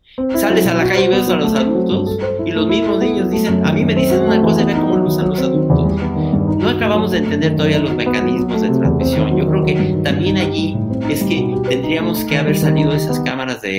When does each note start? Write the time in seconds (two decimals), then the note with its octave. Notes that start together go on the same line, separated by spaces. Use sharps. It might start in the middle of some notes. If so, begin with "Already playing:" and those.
0.18 C4
0.34 E4
0.50 F#3
0.65 B2
0.81 F#4
0.96 C5
1.13 B3
1.28 F#3
1.44 A3
1.60 C4
1.75 F#3
1.91 G2
2.07 A4
2.22 C5
2.39 E4
2.55 A3
2.69 E4
2.86 A4
3.01 B3
3.17 F#3
3.32 A3
3.48 F#2
3.65 D#3
3.80 F#2
3.96 C4
4.11 F#4
4.27 A3
4.43 E3
4.59 B3
4.75 D#4
4.90 F#3
5.06 D#3
5.22 F#3
5.38 C4
5.54 D#3
5.70 E2
5.85 G3
6.01 B3
6.16 D#3
6.33 G2
6.48 D#4
6.63 F#4
6.79 A3
6.95 F#3
7.11 A3
7.27 F#2
7.42 D#3
7.58 F#2
7.73 D#4
7.90 F#4
8.06 B3
8.22 F#3
8.37 F#3
8.53 A3
8.69 C3
8.85 E2
9.01 C4
9.16 D#3
9.31 F#3
9.47 D#3
9.63 F#3
9.79 G2
9.95 D#3
10.10 G2
10.26 D#4
10.42 G4
10.58 G3
10.74 A2
10.90 C4
11.04 D#4
11.21 G3
11.36 B2
11.53 G4
11.67 B4
11.83 D#4
11.99 A3
12.16 D#4
12.31 D#3
12.47 G3
12.62 D#3
12.78 D#4
12.95 G4
13.09 B3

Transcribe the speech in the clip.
Sales a la calle y ves a los adultos y los mismos niños dicen, a mí me dicen una cosa y ve cómo lo usan los adultos. No acabamos de entender todavía los mecanismos de transmisión. Yo creo que también allí es que tendríamos que haber salido de esas cámaras de